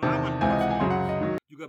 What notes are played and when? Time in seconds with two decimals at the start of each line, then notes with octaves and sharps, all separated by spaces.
0.02 E2 C3 D#3 A5
0.41 C#2 C3 E3 G#5
0.51 D#5
0.61 F#5
0.71 G#5
0.80 F#2 C#3 F#3 C6
0.90 F#5
1.09 D#5
1.21 D#3 F#3